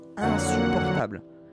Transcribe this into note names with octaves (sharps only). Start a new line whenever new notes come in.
F2 D3 F#3 A#3 F#5
F#5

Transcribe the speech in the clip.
insupportable.